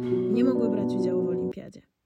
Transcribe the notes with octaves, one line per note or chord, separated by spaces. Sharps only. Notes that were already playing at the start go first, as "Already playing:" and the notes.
Already playing: B2
F#3
B3
D4
B2
F#3
B3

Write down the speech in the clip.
nie mogły brać udziału w olimpiadzie.